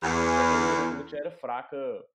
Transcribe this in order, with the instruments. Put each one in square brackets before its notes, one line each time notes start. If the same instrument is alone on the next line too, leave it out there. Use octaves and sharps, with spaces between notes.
[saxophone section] E2